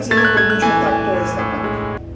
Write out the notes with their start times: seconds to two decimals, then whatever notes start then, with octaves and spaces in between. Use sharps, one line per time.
0.11 A3 A6
0.17 G#6
0.25 F#6
0.37 A3 G#6
0.50 F#6
0.62 E3 G#5
0.88 E3
1.13 A2
1.39 A2
1.64 G#3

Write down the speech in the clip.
hacerlo con mucho tacto esta parte.